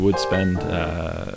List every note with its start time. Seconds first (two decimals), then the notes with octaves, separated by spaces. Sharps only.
0.12 G4 A#4 C5 D5 G#5
0.33 F#6 A#6
0.55 D2 D#4 A4